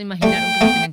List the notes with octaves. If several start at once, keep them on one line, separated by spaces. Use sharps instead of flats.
G3 A3 G5
A3 B3